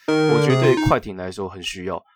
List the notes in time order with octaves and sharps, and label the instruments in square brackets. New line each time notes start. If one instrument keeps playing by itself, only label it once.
[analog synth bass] D#3 [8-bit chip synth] A#4
[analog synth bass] D3
[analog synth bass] C3 [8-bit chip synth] G#4
[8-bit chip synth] F4
D#4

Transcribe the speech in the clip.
我觉得对于快艇来说很需要。